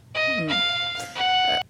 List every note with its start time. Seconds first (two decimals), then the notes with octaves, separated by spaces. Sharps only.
0.15 D#5
0.49 F5
1.15 F#5